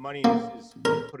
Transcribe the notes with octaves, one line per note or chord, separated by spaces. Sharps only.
A#3
A#4